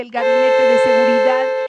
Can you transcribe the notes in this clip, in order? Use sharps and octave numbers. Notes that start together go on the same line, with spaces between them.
A4 C5